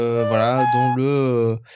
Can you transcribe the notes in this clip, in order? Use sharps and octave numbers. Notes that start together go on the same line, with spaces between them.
D5
G#5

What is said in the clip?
voilà, dont le